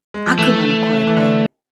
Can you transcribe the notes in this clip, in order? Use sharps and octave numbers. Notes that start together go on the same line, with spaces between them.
G#3
F3
E3 A3
E3
D3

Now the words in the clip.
悪魔の声って